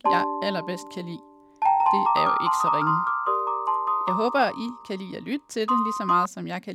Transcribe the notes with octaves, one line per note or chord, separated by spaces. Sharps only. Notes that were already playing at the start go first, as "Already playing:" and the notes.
D4 G4 D5 A5 C6
A5
G5 A#5
A#5
A5 C6
A#5 D6
D#6
D6 F6
A5 C6
D#6
A#5 D6
F6
C6 D#6
D6 F6
G4 A#4 D5 C6 D#6
A#5 D6
A5 C6
C6 D#6
A#5 D6
C6 D#6
C6 D#6